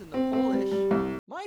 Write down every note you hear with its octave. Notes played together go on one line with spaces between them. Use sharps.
C4
C4
G3
G3
C2